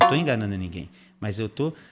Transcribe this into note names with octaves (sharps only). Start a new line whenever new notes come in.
F#3 F4